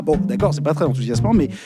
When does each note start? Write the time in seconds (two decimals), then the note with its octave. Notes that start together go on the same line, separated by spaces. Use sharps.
0.13 F3 G3
0.40 D3 D#3
0.86 C3
1.14 D2 A#2
1.34 G#2 F#3